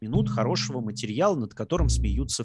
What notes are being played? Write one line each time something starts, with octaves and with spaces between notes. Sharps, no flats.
B2 D3 G#3
B1 F2 A#2